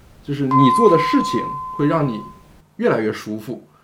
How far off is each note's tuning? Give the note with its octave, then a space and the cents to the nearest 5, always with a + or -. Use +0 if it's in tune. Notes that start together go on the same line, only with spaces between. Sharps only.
C6 -30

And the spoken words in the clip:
就是你做的事情会让你越来越舒服，